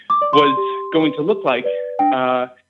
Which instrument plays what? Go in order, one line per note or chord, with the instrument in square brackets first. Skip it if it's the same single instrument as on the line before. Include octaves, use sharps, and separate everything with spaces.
[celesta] D6
D5
C6
G4
B4 D5
G4
B4 D5
D4 G5